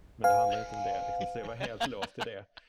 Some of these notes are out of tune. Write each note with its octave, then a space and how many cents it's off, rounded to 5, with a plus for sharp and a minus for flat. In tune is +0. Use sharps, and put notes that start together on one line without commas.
B4 +35 F5 +10 G#5 +0